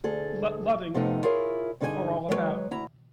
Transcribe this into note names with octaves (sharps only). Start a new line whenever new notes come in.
D2 G#4 A4
F2 C3 F3 A3 B3 D#4
E4 F4 G#4 A#4 C#5
G2 D3 D#4 G#4 A#4 G#5
F#3 G#3 B3 B4 C#5
D2 E4 A#5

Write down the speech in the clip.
lo- loving are all about.